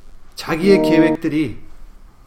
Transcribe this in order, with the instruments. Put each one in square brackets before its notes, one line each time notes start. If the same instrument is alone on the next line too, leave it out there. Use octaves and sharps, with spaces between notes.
[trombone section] D#3 A#3 D#4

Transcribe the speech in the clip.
자기의 계획들이